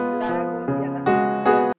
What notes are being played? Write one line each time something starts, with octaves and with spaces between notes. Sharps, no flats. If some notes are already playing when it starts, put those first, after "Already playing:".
Already playing: G#3 B3 F4
F3
C#3
G#3 F#4
B3 F#4 G#4